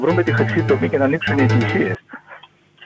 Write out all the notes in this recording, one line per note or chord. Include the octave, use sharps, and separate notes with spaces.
A2
A#2
A2
G#2
A2
G#2
G#2
A2
A2
G#2
A2